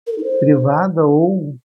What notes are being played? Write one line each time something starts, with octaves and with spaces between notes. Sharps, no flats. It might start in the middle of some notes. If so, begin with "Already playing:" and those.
A#4
A4
D#4
C5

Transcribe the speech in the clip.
privada ou